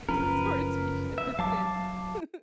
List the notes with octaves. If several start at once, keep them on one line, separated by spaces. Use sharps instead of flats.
F#1 F3 C#4 A#4 B4
E5
F#3 F5 A5 D6